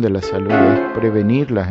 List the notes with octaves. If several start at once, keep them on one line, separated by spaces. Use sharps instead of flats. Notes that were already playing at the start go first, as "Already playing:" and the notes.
A4
A3 C#4 F4 G#4 E5 F#5
C5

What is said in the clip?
de la salud, es prevenir las